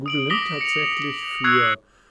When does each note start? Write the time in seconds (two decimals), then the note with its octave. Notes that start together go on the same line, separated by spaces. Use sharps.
0.06 D#6 D7 F#7
0.30 D6 D#6 A#6 B6 G7
0.61 C#7 F7
1.44 C#6 D#6 E6 F#6 G#6 C7